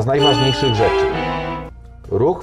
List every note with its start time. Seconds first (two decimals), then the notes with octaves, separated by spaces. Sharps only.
0.15 D4 G#4 A5 F#6
0.75 E4 G4 F5 G#5
1.11 D#3 E3 B3 C4 E4